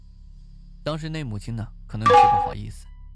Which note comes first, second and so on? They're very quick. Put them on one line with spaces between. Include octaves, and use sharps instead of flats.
D6 B4 G#5 G5